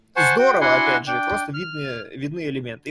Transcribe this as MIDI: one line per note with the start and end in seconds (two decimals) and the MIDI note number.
0.16 0.35 72
0.16 0.35 78
0.16 0.35 80
0.16 0.35 81
0.16 0.35 85
0.38 0.58 66
0.38 0.58 79
0.61 0.96 62
0.61 0.96 64
0.61 0.96 66
0.61 0.96 78
0.61 0.96 80
0.61 0.96 84
1.07 1.43 62
1.07 1.43 79
1.54 2.02 89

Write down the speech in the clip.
здорово, опять же, просто видны, видны элементы.